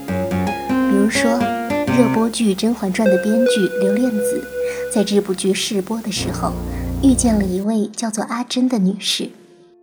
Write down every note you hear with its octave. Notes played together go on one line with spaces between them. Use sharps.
F#2
F#2
G#5
C4
C#4
A#3
D4
C3
C5
B4
A#1 F2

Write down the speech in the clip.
比如说，热播剧《甄嬛传》的编剧刘恋子，在这部剧试播的时候，遇见了一位叫做阿珍的女士。